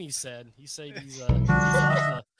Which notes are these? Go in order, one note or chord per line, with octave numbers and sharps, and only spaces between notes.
B1 E3
D3 F3 G3 D4 F#4
D#5 E5